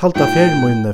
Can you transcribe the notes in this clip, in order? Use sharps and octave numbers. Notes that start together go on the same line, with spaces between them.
A2 G3 D#4 F4 G5